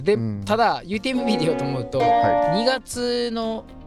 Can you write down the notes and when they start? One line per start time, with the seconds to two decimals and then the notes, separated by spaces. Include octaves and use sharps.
1.12 F#2 B3 C#4
2.00 A#3 D4